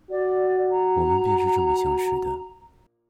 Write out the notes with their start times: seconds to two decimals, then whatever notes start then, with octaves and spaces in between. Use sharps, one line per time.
0.11 F#4 D5
0.71 A#5